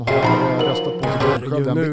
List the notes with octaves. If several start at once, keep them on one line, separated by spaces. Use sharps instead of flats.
A#2 C#3 C4 F#4 D#5 E5 C7
F3 D#4 C5 A#5 B5
F#3 A#4 F#7
C#3 G#3 G#5
A#2 C#3 C#4 G4 B4 C5